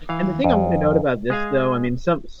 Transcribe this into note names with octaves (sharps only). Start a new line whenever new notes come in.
E3 F5
F2
G#3 G#4 F5 G#5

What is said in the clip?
And the thing I want to note about this, though, I mean, some